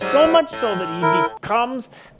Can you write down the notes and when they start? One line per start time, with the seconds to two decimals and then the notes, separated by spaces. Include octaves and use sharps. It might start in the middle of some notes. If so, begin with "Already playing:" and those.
0.01 G#2 F#3 G3
0.53 A2
1.02 E4 A#4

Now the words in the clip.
so much so that he becomes